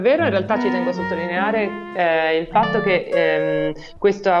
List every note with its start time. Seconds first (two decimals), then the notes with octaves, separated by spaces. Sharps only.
0.19 G#2
0.51 B3 A#4
0.95 F#3 A#4
1.32 G#3 C#4
1.62 F4
2.12 B4
2.51 D#3 F#3 A3
2.63 A4 D5 F5
3.12 C#5